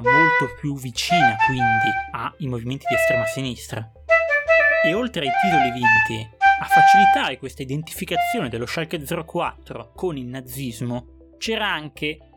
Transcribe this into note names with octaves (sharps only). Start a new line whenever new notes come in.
B4
F5
G5
A5
G5
F5
E5
E5
D5
E5
D5
E5
F5
G5
F5
G5
F5
A5
G5
G5
F5